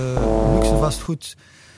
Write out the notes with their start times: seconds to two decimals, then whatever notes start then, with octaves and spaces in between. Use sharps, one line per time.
0.17 G1 A2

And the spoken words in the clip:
luxe vastgoed